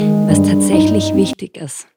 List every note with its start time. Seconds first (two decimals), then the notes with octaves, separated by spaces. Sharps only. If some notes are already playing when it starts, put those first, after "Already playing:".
Already playing: D#3 G#3
0.29 G2
0.73 D#4
1.14 C4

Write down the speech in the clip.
was tatsächlich wichtig ist.